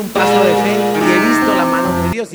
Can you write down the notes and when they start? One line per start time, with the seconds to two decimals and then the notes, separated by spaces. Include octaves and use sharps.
0.15 A#2 G#3
0.58 G#3
0.94 D#3
1.01 C3 D#4
1.42 C4
1.85 F2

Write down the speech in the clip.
un paso de fe y he visto la mano de Dios